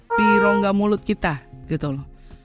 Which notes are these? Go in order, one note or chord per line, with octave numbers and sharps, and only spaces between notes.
A#4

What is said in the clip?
di rongga mulut kita gitu loh.